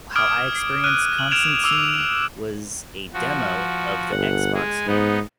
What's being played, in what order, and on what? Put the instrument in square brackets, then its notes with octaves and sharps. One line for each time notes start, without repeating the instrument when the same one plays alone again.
[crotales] D6 D#6 F6 G#6 D7
F6 F#6 D#7
F#7
F6 G#6 D7 E7 F7
D6 E6 F7
[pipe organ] F3 F#4
[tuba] G1 [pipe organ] F#5
[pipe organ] G#3 G#4
[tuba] G#2 [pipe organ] B3 D#4